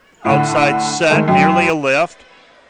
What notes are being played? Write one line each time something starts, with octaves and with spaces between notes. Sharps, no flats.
A2 D3 F#5
D#3 G#3 A3
F#2 G5